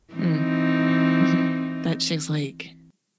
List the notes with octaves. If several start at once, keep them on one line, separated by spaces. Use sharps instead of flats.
E3 C4 D#4